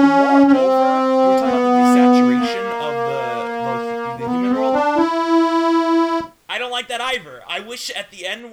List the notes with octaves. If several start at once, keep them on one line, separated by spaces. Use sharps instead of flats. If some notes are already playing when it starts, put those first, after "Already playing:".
Already playing: C#4
C#4
C4
B3
A#3
A#3
B3
C4
D4
E4